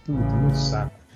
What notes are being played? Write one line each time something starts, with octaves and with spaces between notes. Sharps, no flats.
A1 C#3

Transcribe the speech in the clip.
Puta, muito saco.